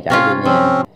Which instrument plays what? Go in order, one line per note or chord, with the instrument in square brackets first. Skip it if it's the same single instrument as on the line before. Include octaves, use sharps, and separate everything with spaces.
[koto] C3 C#4 F4 [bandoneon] F5
[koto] F3 [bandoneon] C4 C#4